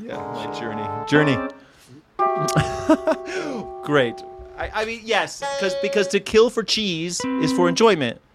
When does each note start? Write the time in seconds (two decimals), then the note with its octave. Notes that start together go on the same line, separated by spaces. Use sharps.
0.11 D3 G#3 A#4
0.69 A4
1.15 G#3 C4 C#4 D5 A#5
2.19 F#4 G4 E5
5.42 C#4
7.20 C4 B4